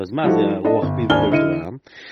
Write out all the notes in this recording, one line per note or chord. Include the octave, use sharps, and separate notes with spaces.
F3 G3 D#4 E4 F#4 A4
D4 A4 D#5
G1
D#1 G#1 D4 G#5 F6 G7
D3 E4 D#5 C#7 D#7